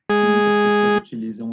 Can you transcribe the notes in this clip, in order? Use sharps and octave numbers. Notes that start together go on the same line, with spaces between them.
G#3 G#4